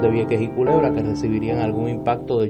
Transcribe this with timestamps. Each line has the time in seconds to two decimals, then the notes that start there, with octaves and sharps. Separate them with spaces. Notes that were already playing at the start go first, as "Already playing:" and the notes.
Already playing: F2 C3 D#3 A#4
0.66 D2 D3 A4
1.48 F2 C3 D#3